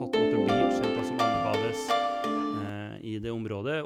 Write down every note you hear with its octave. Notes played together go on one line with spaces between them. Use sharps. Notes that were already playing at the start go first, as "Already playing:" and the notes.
Already playing: C4 D4 F4
A3 D4 A4
G3 C4
D5 F5 D6
C4 F4
A4
D5 F5 D6
A4
D5 F5 D6
A3 D4 D5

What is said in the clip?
Hotwater Beach, en plass som anbefales eh, i det området.